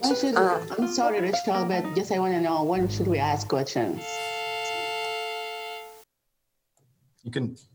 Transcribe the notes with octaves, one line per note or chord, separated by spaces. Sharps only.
B4
A#4
A4
F4
E4
F5
A#3
A3
D#4
G#1
A4 F5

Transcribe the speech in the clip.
When should, Um, I'm sorry, Rachel, but just I want to know when should we ask questions? You can,